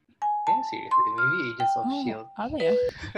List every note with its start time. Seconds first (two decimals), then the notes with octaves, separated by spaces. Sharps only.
0.22 G#5
0.47 A5
0.91 C6
1.18 F6
1.60 G5
2.60 B4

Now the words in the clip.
Yeah, seriously. Maybe Agents of Oh, Shield. apa ya?